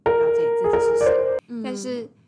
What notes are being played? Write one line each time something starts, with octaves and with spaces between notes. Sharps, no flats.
A#4
G#4
A#4
D5
C5